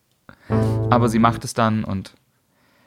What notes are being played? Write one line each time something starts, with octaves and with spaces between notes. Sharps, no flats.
A1 E2 A2 C3